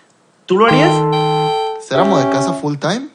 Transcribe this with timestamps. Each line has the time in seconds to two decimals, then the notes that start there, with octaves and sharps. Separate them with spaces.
0.68 D#3 A4 G5 C6
1.13 G5
1.95 C#4 G4 E5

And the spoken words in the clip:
¿Tú lo harías? ¿Ser amo de casa full time?